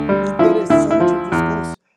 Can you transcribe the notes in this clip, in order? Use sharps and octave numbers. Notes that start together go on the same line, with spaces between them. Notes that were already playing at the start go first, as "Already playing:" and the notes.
Already playing: D2
G3
F3 E4
D2 E4
E4
F3
E2